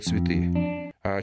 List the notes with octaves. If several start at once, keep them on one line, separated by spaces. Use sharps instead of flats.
F2
D4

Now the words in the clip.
цветы, а